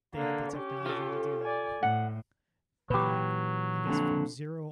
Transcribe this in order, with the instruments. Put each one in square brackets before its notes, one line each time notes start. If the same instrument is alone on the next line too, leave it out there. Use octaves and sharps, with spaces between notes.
[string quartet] D3 A#3
C#4 G4
[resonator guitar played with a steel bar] F4 A4
[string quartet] D5 G#5
[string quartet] A2 [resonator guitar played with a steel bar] F#5
[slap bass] A#2 E3 [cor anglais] F#3 [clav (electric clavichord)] G4 B4
[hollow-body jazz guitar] F2 A#2 D3